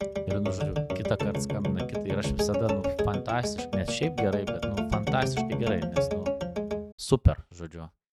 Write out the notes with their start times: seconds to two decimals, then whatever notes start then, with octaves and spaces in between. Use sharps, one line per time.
0.01 G3
0.16 G3
0.31 G3
0.46 F#2
0.61 D3
0.76 D3
0.90 F#2
1.05 G3
1.20 C#2 A4 A5
1.35 C#2
1.50 C#2
1.65 C#2
1.80 B2
1.95 G#3
2.10 C#2
2.24 C#2
2.39 G#3 G#4 G#5
2.54 C#4
2.69 C#4 A4 A5
2.84 C#4
2.99 G#3 G#4 G#5
3.14 B2
3.29 E4
3.44 G#3
3.58 B3
3.73 A#2
3.88 A#2
4.03 B3
4.18 A#2 F#4 F#5
4.33 G#3
4.47 A#2 F4 F5
4.63 A#2 F4 F5
4.77 A3 F4 F5
4.92 F3 F#4 F#5
5.07 C#2 F#4 F#5
5.22 C3 G4 G5
5.37 A3 F#4 F#5
5.52 C#2
5.67 A3 F4 F5
5.82 F3
5.96 C#3 C#4 C#5
6.11 G#3
6.26 C#4
6.41 F3
6.56 G#3
6.71 G#3